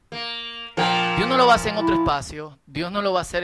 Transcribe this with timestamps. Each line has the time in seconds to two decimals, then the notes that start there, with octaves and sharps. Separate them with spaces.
0.12 A#3
0.77 A#2 F3 A#4 G5
1.77 E4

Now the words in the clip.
Dios no lo va a hacer en otro espacio, Dios no lo va a hacer